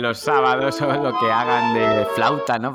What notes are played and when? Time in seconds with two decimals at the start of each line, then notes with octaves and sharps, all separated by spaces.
0.24 A4
0.61 E4
1.12 C6 D#6
1.46 A#4 A5
1.77 G4 E5
2.06 A#4 C#5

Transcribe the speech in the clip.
los sábados o lo que hagan de flauta, ¿no?